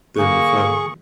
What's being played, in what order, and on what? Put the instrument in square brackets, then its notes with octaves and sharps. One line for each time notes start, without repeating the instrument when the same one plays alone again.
[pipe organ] D3 [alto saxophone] A#3 [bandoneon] G#4 [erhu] C#6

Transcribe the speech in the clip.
dem